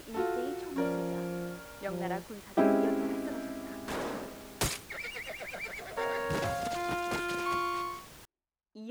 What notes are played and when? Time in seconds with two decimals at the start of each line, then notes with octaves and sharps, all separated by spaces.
0.14 F4 F#4 A4
0.76 F3 C#4 A#4 D5
1.88 F3
2.57 G#3 C4 C#4 E4 G4
5.97 C4 A#4 C#5
6.44 F5
6.76 F4
7.46 C#6